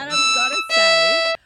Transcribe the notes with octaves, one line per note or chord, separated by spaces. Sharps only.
E6
E5